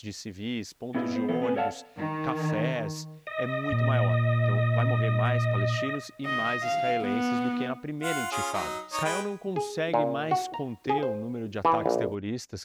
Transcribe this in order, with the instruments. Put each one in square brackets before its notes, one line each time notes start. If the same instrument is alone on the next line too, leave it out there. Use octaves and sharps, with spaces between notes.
[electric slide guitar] A#2 B3 E4 G#4 D#5
B3 C5
D#3 E3 B3 A4 C5
C3 B3 A#4 B4 G#5
A4 C#5 D5 F5 F#5 A5
[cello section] D#3
[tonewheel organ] D#5
[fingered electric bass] A#2
[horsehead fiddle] D#5
F5
B3
[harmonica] F4 F5 F#5
C#4 F4 G#4
F#3 D#4
D#4 C#5
G#3 B4 G5
[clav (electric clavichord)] G#4
A#2
F#4
A#5
G#4
C5
E3
A#1